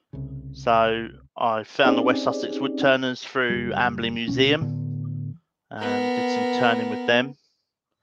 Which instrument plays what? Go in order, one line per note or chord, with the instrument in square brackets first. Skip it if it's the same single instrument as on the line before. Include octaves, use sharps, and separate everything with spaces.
[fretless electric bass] C2 C#3
[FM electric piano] C4 C#4 D#4 G4 G#4 D5
[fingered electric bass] F#1 G3
D2 B2 G3 C#4
A2 D3 B3
[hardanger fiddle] B3 A#4